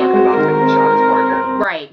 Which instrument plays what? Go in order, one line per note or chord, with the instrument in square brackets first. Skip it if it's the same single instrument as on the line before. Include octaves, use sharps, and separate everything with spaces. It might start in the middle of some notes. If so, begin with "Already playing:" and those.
Already playing: [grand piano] C4 [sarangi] F#4
[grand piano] G#3
[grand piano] D#3 [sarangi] A#4
[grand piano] C4
C4
C4
C4